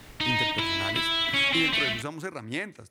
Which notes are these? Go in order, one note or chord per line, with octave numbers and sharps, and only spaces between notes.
D#4
E4
E4
C#4
C4
A3